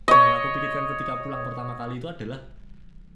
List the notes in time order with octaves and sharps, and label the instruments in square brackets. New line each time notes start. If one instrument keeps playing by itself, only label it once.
[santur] C#5 D#5